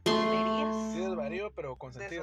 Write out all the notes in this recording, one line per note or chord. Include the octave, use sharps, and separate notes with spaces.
A3 C6